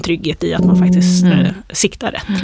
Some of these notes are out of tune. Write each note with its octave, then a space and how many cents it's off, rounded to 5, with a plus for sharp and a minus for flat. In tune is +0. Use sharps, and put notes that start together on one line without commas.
F#3 -40